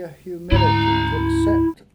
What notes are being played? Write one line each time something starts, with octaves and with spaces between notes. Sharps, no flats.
D2 G#2 E4 A#5